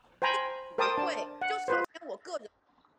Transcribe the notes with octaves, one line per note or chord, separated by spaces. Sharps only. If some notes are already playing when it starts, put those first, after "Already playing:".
C5 G5 G#5 A#5 B5
A#4 C5 G5 A5 D6 D#6
D4 A5
F#5
F4 B4 C5